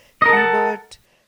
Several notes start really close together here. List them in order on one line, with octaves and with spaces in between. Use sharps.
D#5 A#4 A4 F#5 A5